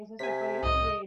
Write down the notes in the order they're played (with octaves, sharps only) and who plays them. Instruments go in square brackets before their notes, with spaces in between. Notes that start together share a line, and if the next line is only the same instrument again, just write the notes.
[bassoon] C3 [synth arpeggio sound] G#5 B6
[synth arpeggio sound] C2 A2 [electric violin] D#5